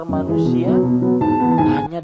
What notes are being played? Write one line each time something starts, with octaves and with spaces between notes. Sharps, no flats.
F#2
E3 G#3
B2
F#3 B3
B2
F#3 B3
G#2 A5
E3 B3
A5
G#2 G#5